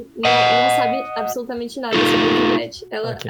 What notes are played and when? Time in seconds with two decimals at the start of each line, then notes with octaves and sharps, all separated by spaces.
0.25 D#5 F#5
1.93 D#4 F4 A4